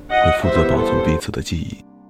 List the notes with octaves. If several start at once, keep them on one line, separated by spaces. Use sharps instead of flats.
D#5 F#5
E3 G3 B3 C5 E5
A4 C5